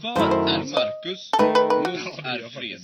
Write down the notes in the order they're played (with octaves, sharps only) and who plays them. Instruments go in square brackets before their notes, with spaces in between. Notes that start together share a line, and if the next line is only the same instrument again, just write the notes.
[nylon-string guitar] F#2 D#3 A3 E4 [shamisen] C5
[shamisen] C5
D#5
A4
[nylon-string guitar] D#3 A3 D#4 [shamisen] B4
[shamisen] B4
B4
F#4